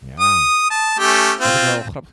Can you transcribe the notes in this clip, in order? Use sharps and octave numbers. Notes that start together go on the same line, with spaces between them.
D#6
A5
A3 C#4 G4
C4 F4